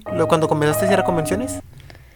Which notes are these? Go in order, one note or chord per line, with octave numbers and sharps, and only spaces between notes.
A2 D#5
A2
A2
A2 D#5
E5
C4 D#5 F#5
G2
F#2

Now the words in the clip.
Lo, cuando comenzaste a ir a convenciones.